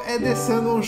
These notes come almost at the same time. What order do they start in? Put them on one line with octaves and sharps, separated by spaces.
D4 G4 C#3 B3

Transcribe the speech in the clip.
é The Sun Won't